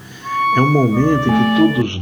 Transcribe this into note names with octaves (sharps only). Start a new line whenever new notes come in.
C#6
C#2 D5
F2 A3 G#5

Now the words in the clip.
É um momento em que todos